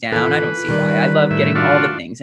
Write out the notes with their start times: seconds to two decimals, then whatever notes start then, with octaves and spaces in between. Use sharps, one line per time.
0.12 E3 F4 A4 B4
0.68 D#3 G3
1.31 A2 E5
1.55 D4 F4 F#4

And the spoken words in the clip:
down. I don't see why. I love getting all the things.